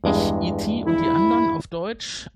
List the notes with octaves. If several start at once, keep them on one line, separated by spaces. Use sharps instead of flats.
E2 G2 G#3
E4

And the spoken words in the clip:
Ich, E.T. und die anderen auf Deutsch.